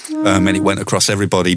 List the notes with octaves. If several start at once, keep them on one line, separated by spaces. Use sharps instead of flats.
D#4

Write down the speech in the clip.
um, and it went across everybody.